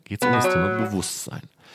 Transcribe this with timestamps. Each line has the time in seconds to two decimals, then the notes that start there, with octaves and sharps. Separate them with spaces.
0.22 B3
0.33 B2
0.44 F#3